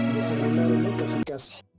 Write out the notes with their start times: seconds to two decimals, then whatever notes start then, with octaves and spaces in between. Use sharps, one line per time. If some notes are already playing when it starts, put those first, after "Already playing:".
Already playing: A#2 A#3 C#4 A#4 E5
0.25 A#2 A#3 D#4 F#4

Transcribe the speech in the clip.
celular, ¿no? Casi casi.